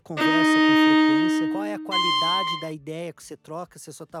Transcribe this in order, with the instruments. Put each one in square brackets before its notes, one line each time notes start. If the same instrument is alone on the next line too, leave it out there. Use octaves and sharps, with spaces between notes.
[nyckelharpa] D#4
C6